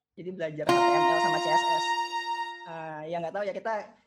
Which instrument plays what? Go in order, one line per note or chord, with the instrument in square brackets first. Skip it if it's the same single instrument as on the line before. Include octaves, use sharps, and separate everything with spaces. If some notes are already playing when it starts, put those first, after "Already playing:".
[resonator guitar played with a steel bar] F4 [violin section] A#5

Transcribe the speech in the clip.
Jadi belajar HTML sama CSS uh, yang nggak tahu ya kita